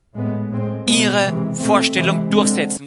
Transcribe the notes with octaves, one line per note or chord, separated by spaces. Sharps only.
A2 G#3 B3
A2 G#3 C4
B2 G#3 B3
C3 E3 G#3 C4
B2 A3 C4
C3 E3 G#3 C4
D3 G#3 C4